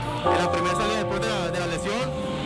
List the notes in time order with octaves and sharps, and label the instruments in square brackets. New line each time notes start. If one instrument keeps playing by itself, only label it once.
[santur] F3 D4 G4 C#5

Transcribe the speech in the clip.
En la primera salida después de la, lesión,